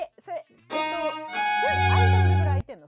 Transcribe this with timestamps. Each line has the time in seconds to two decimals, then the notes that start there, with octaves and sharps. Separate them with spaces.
0.70 D#4
1.29 F#5 G#5
1.69 F#2